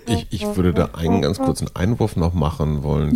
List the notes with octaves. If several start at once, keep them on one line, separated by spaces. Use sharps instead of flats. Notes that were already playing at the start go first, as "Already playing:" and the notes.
A#3
G#3
A3
A#3
C4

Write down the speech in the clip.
Ich, ich würde da einen ganz kurzen Einwurf noch machen wollen.